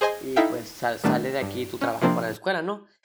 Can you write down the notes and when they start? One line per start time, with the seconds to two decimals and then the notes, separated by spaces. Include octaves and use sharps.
0.01 G#4 C5 D#5 G#5
0.36 D#4 E4 A4 E5 F5 G5
1.03 A2 D#3 G3 A3 B3 D4
1.41 G2
1.81 C#4
2.02 C3 F3 A#3 C4 D4